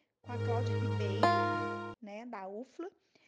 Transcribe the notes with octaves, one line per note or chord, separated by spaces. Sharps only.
G#2 A#4
F4